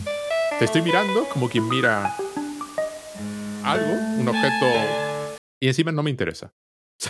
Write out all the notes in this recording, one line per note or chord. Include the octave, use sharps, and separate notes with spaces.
D5
E5
D4
A3
B4
B4
C#4
E4
D#6
F#6
G#5
G4
D4
D6
D#5
G#2
A3
G#5 A5
D3